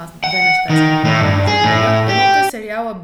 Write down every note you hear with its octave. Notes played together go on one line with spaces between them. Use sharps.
F#5
D#3
A2
G2
G#4
A2
G4